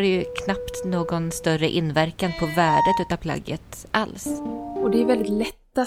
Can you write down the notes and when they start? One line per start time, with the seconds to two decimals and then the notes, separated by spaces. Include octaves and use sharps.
0.14 B4
2.22 E4
2.64 A#5
4.26 D4
4.45 A#3
4.76 G4
4.94 D#4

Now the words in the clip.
det ju knappt någon större inverkan på värdet utav plagget alls. Och det är väldigt lätta